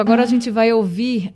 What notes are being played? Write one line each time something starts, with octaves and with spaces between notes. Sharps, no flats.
A#3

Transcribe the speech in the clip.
Agora a gente vai ouvir